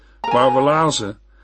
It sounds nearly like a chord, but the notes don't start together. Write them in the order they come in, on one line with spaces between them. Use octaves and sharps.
A#5 A#4 G#5